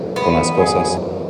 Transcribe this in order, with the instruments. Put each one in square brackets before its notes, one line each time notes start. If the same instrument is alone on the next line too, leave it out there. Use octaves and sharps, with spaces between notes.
[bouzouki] B3
[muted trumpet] G#4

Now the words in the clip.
con las cosas